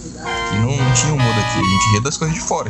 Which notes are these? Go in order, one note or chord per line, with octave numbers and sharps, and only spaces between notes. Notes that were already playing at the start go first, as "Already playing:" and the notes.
F4 A#4 G5 C6
A#3 B3 D#4 C5 G5
D4 D5 D#5 G#5 B5
B5 C#6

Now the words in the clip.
Que não, não tinha humor daqui. A gente ria das coisas de fora.